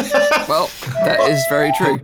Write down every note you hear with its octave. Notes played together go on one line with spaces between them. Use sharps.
D5
E5
D#5
E5
G5
A5
A#5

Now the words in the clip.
well, that is very true.